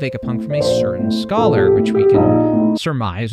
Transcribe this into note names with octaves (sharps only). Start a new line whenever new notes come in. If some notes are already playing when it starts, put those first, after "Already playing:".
Already playing: C5
A2
D5
A#1 C5
A2
A#1 A4
G4
A2
G4
A#1 D#4
A2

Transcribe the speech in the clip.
Vegapunk from a certain scholar, which we can surmise